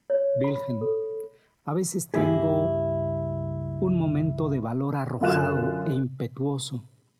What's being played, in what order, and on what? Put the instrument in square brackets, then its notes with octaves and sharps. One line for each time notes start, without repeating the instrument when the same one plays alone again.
[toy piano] C#5
B5
A4
[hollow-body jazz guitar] C#2 G2 A#3 E4 G4 G#4
[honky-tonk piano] F#2 D3 F4 F#6 E7